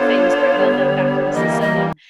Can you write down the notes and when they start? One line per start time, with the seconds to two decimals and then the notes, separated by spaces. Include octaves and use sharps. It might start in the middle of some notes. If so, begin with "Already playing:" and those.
Already playing: B3 D4 F4 A4 C5 C#5
0.55 D3 G3 B3
1.34 E3 G3 A#3 D#5
1.60 D#5